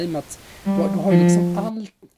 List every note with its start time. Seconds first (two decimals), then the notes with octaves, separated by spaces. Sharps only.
0.66 G3
1.10 F3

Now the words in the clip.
i och med att du, du har ju liksom allt